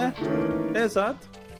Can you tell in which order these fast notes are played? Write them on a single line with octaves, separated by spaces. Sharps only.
A3 D#3 C#4 E3 A#3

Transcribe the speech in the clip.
né? Exato.